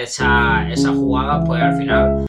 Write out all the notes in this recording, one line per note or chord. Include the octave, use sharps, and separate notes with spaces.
C#2
E3
C#3
C#2
E3
C#3 F5
C#2 E5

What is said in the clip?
esa, esa jugada, pues al final